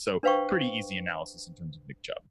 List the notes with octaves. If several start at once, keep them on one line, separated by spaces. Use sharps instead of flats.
D4 B4 C5 F5 G5 C#6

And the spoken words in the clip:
So pretty easy analysis in terms of Nick Chubb.